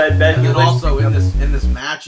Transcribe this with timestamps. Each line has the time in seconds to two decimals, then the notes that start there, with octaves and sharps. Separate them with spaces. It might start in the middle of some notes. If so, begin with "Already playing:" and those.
0.10 F#2
0.36 B2
0.57 B2
0.84 G1
0.99 A2
1.14 F#2
1.34 G1
1.62 B1